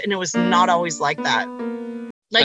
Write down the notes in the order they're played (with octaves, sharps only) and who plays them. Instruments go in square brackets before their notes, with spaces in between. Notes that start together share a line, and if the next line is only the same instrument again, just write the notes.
[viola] A#3 [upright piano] D4
[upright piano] B3
A#3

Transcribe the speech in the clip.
And it was not always like that like